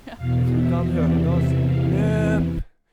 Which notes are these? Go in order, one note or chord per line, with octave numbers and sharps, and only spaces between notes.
E2 B2 F5
E5
E2 C3 E3 D5
E5
E2 C3 E3 F5
G#5